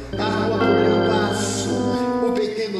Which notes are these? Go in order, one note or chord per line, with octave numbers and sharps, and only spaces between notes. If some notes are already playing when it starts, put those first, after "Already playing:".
A#1 G#2 G3 G6
F3 C4 A#4 F5
B3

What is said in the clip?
a rua por onde eu passo, o pequeno